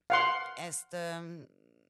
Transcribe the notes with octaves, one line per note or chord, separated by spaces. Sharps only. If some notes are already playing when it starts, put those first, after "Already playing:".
F5 F#5 C6